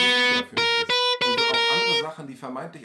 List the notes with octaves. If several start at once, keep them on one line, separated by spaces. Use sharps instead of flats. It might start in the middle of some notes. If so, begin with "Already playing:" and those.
Already playing: B3
A#4
B4
B4
A#4
A#4